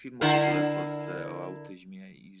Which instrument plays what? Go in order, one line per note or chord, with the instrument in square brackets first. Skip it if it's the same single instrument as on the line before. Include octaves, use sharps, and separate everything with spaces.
[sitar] D3 E4 A#4